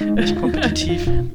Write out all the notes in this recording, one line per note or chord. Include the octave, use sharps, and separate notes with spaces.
G#3 D#4
D2 F4
D#2 F4
D#2 D#4
F2 D#4
F2 F4
B2 F4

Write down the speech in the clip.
nicht kompetitiv.